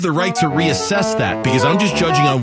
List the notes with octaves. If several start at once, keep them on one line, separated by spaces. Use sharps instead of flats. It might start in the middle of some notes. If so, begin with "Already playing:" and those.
A#3
F#5
F#2
A4
A3
A2
C3
B4
G#3
D2
F#4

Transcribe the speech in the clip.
the right to reassess that because I'm just judging on